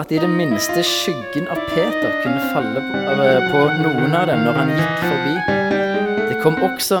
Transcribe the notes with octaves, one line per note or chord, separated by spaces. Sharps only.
D#4 D#5
E4 D#5
F4
D5
C#5
E4 D5
E4
D#4
D#5
D4
C#4 F5
C4
C4 F#5
C4
G3
G#3
F#3
F3
D#3
D3
D#3
D#3
D#3 F5
D#3
D#5
E3
F3 F#5
G#5
G3
G3 G5
G#3
F#5
A3
C4